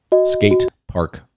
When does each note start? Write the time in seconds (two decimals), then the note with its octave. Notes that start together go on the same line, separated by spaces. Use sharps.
0.12 F#4 D#5
0.51 F#4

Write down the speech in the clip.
skate park